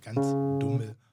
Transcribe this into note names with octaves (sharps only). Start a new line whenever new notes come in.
C#3